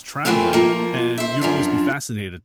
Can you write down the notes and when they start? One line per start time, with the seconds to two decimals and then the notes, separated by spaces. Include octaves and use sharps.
0.25 E3 F3 A3 A#3 C4
0.53 F3 A#3
1.18 C5 E5
1.41 F#2 F3 D4